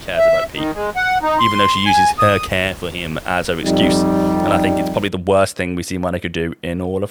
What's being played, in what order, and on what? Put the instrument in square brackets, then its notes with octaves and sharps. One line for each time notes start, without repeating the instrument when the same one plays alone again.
[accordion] E5
D#3
G#3
F#5
D#4
C6
G#5
D#6
[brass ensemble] F2 G3 D#4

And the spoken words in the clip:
cares about Pete, even though she uses her care for him as her excuse. And I think it's probably the worst thing we see Monica do in all of